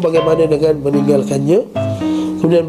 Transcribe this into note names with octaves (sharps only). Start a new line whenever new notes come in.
C#2 B4 C#5 E5 C6
G#3 D4
G#2 C3 E5
F#2 D#4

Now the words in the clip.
bagaimana dengan meninggalkannya. Kemudian